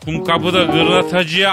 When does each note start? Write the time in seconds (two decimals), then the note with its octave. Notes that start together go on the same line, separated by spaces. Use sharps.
0.14 F#3
0.36 G#2
0.56 D#3 E4
0.69 F#4
0.80 D#3 G#4
0.93 A#4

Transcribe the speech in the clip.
kum kapıda gırlatacıya